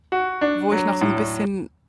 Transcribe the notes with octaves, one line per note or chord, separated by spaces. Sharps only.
F#4
D4
F#3
A2